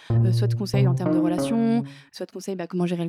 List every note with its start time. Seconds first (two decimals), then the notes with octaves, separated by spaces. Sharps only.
0.10 A#2
0.74 C3
1.06 D#3
1.38 C#3